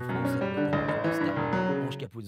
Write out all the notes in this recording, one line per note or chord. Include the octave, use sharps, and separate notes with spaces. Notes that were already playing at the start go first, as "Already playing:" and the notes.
Already playing: B2
F#2
C#4
G3
D3
A1
A1
E3
G2
E1
F#3
C#3